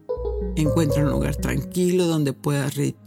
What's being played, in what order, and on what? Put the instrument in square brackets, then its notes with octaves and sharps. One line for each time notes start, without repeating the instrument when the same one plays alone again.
[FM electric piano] A4 B4
A#1
G#4 A#4
F#3
A2 C5 D5
B1 B4 C#5
B1
F#3